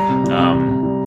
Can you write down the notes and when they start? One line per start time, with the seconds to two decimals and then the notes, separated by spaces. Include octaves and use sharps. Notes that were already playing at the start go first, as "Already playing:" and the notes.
Already playing: G3 A#5
0.09 C3
0.24 G3
0.38 C3
0.53 C3
0.68 C3
0.83 G3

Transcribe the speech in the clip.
Um,